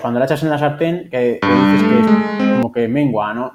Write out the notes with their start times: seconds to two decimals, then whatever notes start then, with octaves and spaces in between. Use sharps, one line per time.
1.42 G2
1.79 A3
2.07 G#3
2.40 C4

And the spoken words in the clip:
Cuando la echas en la sartén, que, dices que es como que mengua, ¿no?